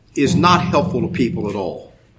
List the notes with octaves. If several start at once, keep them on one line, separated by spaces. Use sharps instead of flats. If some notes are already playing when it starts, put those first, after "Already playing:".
F2 G#2 C3 E3 F3 G3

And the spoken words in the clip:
is not helpful to people at all.